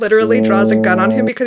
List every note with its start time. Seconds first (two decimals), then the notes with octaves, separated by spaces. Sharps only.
0.21 A2